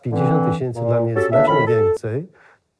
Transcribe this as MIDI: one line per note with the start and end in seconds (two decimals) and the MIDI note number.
0.12 0.55 50
0.12 0.55 52
0.12 0.55 60
0.75 1.05 46
1.15 1.27 61
1.15 1.27 66
1.15 1.27 67
1.15 1.27 69
1.32 1.47 37
1.32 1.47 49
1.32 1.47 58
1.32 1.47 62
1.32 1.47 76
1.47 1.61 41
1.47 1.61 45
1.47 1.61 51
1.47 1.61 61
1.47 1.61 69
1.47 1.61 83
1.66 1.94 69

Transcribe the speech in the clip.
50 tysięcy dla mnie jest znacznie więcej